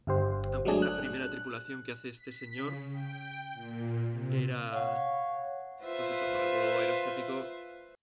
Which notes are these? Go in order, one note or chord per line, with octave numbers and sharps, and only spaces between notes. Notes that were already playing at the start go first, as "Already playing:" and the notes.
G1 G2 G4 C5
F#3 G#3 A3 D4 G#4
F#6
B6
C#3
G5
A#2
C3
C#5 F5 F#5
F4 B4 C5 E5